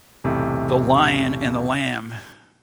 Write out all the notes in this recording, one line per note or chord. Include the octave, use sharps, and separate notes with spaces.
B1 E2 A2 C3